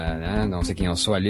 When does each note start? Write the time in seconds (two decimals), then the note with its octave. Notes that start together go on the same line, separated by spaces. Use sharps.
0.07 B3
0.25 B3
0.36 B3
0.43 C4
0.61 C4
0.80 C4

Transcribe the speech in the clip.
né? Não sei quem eu sou ali.